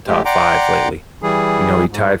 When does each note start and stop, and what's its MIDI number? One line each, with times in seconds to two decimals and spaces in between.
0.07 0.23 56
0.07 0.23 57
0.07 0.23 67
0.25 0.89 74
0.25 0.89 78
0.25 0.89 79
0.25 0.89 82
0.25 0.89 84
0.25 0.89 86
1.23 1.85 52
1.23 1.85 55
1.23 1.85 68
1.91 2.13 44